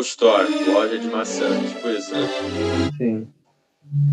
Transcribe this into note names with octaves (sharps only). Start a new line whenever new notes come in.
D4 D#4 D#6 A6
A#3
G3 B3 C#4 A4 C#5 D5
E5
D4 G4 C5 D5 E5
F#2 C4 E4 G#4 E5 F6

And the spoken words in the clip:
Store, loja de maçã, tipo isso. Né? Sim.